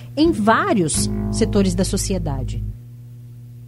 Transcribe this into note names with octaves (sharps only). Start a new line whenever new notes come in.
G2 G#3
G#1 G#2